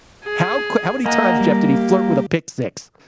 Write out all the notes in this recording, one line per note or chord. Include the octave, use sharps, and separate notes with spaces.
G#4
A#3 D#5 F#5 G#5
G3 G4